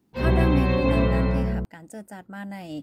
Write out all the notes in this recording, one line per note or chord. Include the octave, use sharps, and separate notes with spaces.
C2 B2 F#3 C5
B1 A2 E3